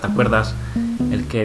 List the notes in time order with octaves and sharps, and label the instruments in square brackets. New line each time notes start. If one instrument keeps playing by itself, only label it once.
[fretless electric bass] G#3
C2 A#2
A#3
D2 D3 B3